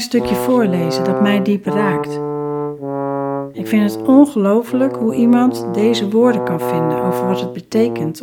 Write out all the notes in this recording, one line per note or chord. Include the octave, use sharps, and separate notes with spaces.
B2
C3
D3
D3
C#3
A2
B2
C3
A#2
B2
B2
A#2